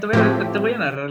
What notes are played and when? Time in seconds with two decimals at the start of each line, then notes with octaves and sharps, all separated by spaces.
0.13 A2 F3 A3 C4 G4